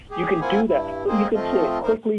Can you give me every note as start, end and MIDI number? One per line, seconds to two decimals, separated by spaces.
0.11 0.40 67
0.11 0.40 68
0.41 0.60 58
0.41 0.60 60
0.41 0.60 64
0.41 0.60 65
0.41 0.60 78
0.41 0.60 80
0.69 1.04 43
0.69 1.04 64
1.08 1.27 56
1.08 1.27 58
1.08 1.27 60
1.08 1.27 68
1.08 1.27 72
1.08 1.27 75
1.34 1.79 53
1.34 1.79 57
1.34 1.79 60
1.34 1.79 65
1.34 1.79 75
1.83 1.92 63
1.83 1.92 70
1.83 1.92 72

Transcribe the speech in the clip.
You can do that, but you can say it quickly.